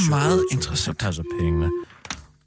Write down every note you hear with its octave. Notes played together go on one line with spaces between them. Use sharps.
A4
F#4
F4